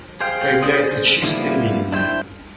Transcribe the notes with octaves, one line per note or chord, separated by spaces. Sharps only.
G#4 C5 F5 G5
G#4 C5 D5 D#6
F3 G3 A#3 B3 E4
D4 E4 C5 G5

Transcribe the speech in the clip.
появляется чистое видение.